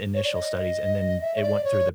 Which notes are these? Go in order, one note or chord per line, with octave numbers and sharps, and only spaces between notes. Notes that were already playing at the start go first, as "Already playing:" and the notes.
C#5
D5
D#5
E5
C#5
D5
C#5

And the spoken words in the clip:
initial studies, and then it went through the